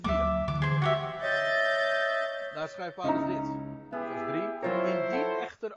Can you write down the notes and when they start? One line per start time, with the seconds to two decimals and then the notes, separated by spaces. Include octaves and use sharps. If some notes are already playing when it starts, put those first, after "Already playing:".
0.04 D2 F#3 A#3 E5 D6
0.48 D3 E3 D6
0.62 G#4 C5
0.82 F#4 G4 E5
1.22 C#5 D#5 E5 G6 A6
3.04 C#2 C#4 D#4 E4 A#5
3.93 B3 E4 G4 G#4 E5
4.63 F#3 E4 F4 A#4 C5 C#5
5.13 A4 F#5